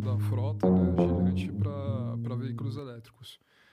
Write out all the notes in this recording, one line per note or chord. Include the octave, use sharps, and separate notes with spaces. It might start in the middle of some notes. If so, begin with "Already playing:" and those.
Already playing: G#2
F#2
F2
F2
F#2
G2
G#2
G2
A#2
A2